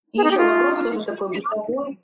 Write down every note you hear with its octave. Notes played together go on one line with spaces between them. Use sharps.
G#4
D#4
G4
F4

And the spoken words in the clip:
И еще вопрос тоже такой бытовой.